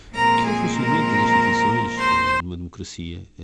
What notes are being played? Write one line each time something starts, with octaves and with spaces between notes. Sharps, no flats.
A#2 F3 G#3 C4 A#4 A#5
G#4 G#5
A#4 A#5
C5 C6